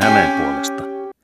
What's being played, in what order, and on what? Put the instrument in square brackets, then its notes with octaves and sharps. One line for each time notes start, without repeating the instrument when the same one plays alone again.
[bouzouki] C#4 G4 G5 G#5